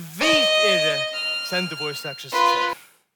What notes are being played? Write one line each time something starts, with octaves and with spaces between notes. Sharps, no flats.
D#5
F6
F4 B4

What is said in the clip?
vit er det sender vår slag Kristus her.